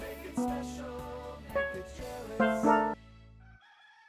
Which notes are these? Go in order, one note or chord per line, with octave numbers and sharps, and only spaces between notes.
B3
C#5
A3 C5 F5
A3 D4 A4 A#4